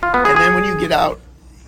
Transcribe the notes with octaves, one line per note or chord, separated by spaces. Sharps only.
F4
B3
G#4
G#4